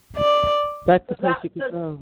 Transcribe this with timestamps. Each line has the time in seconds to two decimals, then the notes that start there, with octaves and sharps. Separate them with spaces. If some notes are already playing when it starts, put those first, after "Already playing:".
0.17 D5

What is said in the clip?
That's the place That- you could because, go.